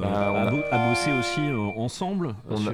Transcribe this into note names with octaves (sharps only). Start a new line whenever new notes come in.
D#3 D#4 D5 D7
F4 F#5 A5